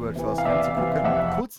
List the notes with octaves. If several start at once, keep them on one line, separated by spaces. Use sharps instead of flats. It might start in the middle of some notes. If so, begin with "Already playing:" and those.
Already playing: E2
C3 E3
F5
E2 D5 E5
C3 E3
F2 E5 F#5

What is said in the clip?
World First Rennen zu gucken, kurz